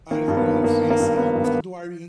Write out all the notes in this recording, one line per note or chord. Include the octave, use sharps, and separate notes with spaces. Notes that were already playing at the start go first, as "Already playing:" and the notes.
D#3 A#3
G2
B3
D#3
G2 A#3
D#3
A#3
G2
D#3 B3
G2
B3